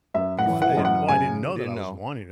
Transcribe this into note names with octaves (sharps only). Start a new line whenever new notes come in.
F#2 E5
F#5
E3
F#5
F#2
F#5
C#3 G#5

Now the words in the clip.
before, Well, I didn't, well, I didn't know didn't that I was wanting it.